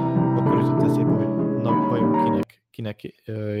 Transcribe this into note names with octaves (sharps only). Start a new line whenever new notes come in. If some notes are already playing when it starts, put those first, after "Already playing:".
Already playing: C3 E3 G3 A#5
C3 E3 G3
C3 E3 A3 D4 B5
C3 E3 A3 D4
E3 G#3 C#4
E3 G#3 C#4
D#3 G3 A#3 C#4 B5
B5
D#3 G3 A#3 C#4 B5
A#5